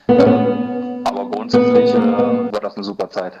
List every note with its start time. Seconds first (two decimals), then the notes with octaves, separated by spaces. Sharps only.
0.09 B3
0.18 C#4
0.26 B3
1.53 B3
1.75 B3
1.97 A#3
2.19 B3